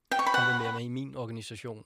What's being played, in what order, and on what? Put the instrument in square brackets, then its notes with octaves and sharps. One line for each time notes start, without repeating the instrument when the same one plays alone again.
[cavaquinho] G5
C#6
B5
F#5